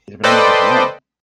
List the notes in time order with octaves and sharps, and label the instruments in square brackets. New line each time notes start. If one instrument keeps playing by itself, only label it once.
[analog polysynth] A4 B4 C5 D5 D#5 G5